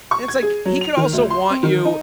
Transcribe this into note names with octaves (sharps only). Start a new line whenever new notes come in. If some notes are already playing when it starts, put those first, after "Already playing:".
C#6
G#6
G#4
F#3
F7
D#3
D2
C6
C4
D#3
D#4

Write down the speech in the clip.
it's like he could also want you